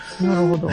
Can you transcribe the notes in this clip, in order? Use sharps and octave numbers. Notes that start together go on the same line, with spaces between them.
F4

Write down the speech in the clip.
い。なるほどえ。